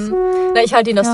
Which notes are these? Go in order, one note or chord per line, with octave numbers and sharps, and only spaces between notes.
F#4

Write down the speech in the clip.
Mhm. Na, ich halte ihnen das Ja.